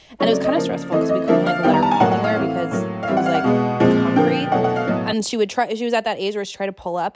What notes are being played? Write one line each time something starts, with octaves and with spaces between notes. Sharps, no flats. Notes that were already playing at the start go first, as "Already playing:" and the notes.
C#3 F#3 A3 C4 C#5
D5
D#5
C#3 F3 A#3
E3 A3 C4 D#5
D#5
D3 F3 A#3 E5
F5
D#3 G3 B3 G5
A#5
A5
G#5
A2 F#3 A#3 F#5
F#5
F5
E3 A3 C4
A2 F#3 A#3
F5
E3 G3 C4 E5
F#5
F5
F#5
B2 G#3 B3
A#2 F3 G#3 C4
D3 F3 A#3 G5
B2 F#3 A3 F#5
F#5
F5
A2 F#3 B3 D#5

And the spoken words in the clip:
And it was kind of stressful because we couldn't like let her crawl anywhere because it was like concrete. And she would try, she was at that age where she tried to pull up,